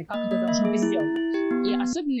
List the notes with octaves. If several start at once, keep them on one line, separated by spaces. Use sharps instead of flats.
A#3 D#5
A#3 D#5
A#3 E5
G#4
E4
E4
E4
G4
B3
B3